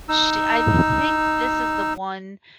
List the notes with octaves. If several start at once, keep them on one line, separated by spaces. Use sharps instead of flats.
D#4 E6